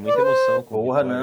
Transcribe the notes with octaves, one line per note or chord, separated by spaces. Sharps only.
D5
B4
C5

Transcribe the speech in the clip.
Muita emoção. Porra, Vitória.